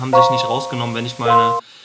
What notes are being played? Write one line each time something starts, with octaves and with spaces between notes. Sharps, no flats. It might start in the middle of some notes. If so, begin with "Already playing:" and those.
C5 F5 A#5 C#6
A#4 F5 C6